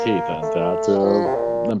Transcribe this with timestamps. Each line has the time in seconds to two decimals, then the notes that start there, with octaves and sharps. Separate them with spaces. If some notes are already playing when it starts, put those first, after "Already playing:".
Already playing: A#3
0.42 A3
0.95 G3
1.04 F3
1.26 C3
1.35 A#2